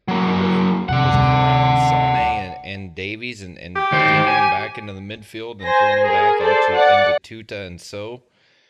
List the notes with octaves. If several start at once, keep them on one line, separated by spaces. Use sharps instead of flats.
F#3 A#3
F2 C3 D5 F#5
D2 C3 G3
G4
D#3 C5
G#5
C5 G#5 A#6
G#4 A#4
A4 C5 D5
D5 F#5